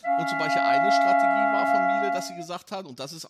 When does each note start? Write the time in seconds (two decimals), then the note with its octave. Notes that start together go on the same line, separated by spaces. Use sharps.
0.05 C#4 E5 F5